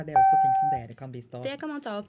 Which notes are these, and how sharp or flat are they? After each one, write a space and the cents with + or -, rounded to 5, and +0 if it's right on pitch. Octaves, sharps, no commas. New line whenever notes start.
G5 -25